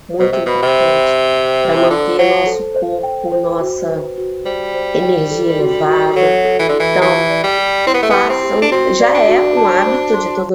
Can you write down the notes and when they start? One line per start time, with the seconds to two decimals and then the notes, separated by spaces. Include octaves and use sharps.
0.19 B2 C5
0.32 C3
0.46 B2 B5
0.63 C3
0.77 C5
1.05 G5
1.33 G5
1.62 C5
1.90 D3 A5
2.18 F#3 C5
2.46 A4
2.75 C5
3.03 G5
3.32 C5
3.60 F#4
3.89 B4
4.18 F#4
4.45 G3 C5
4.74 C5
5.02 G5
5.31 A4
5.59 F#4
5.87 F#4
6.16 F#3 A4
6.45 A4
6.59 E3
6.69 D3 E4
6.79 E3
7.01 E3 G4
7.30 D5
7.44 G3
7.58 G4
7.86 C4 E4
7.94 B3
8.02 A3
8.10 B3 G4
8.29 C4
8.43 G4
8.62 D4
8.72 C4 F#4
9.00 C4 D5
9.14 D4
9.28 F#4
9.57 A5
9.86 C5
10.14 C6